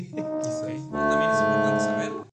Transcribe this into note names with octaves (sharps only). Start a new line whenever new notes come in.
D#4
D2 A3
G#2